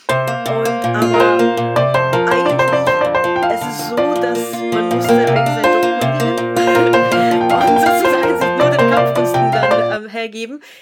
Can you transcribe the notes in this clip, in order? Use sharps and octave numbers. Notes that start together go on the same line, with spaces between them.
C3 C5
A#3
C3
A#3
A#2
F4
A#4
A#2 C5
A#3
A#2
C3 D5
F2 C5
F3 A#4
F2 C5
C3 D5
C5
F2
D5
D3 C5
F2 D5
C5
F3
G5
F2 F5
D3
F2
F3 D5
A#2
A#3
F4
F3
A#2
F5
A#3 G5
C3
F5
D4
F4 C5
A#3
C3
A#3
A#2
F4
C5
A#2 A#4
A#3 C5
A#2 F5
F3
G5
F2 F5
G5
A#3
G5
F4 F5
F3 C5
F2 A#4
F3 C5
C3 D5
A#3 C5
F5
C3 D5
F3 D5
C3 G5
G3 F5
C5
A#2 D5